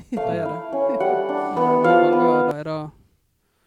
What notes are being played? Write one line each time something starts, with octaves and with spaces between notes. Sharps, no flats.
A3 F5
E4
C#4
G3 F#5
D4
B3
F3 F5
B3